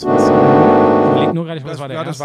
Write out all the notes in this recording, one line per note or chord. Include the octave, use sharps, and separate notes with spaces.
G#2 D#3 A3 B3 D4 F#4